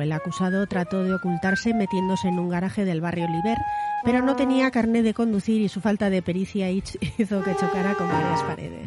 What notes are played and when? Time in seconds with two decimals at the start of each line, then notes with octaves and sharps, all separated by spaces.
0.13 C#5
0.29 C#6
0.45 G#6
0.71 B4
0.84 D#5
1.07 F6
1.24 G5
1.44 G6
1.65 F5
1.85 A#5
2.25 G#5
3.21 G#5
4.04 B3
7.39 G4 G#4
8.09 F#1 G2 A#5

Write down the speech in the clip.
El acusado trató de ocultarse metiéndose en un garaje del barrio Oliver, pero no tenía carnet de conducir y su falta de pericia hiz- hizo que chocara con varias paredes.